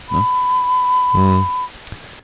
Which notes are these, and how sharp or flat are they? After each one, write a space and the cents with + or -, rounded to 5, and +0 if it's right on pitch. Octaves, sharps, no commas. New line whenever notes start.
B5 +20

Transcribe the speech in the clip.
Ne? Hm.